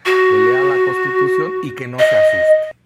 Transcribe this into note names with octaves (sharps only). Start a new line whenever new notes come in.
F#4
D#5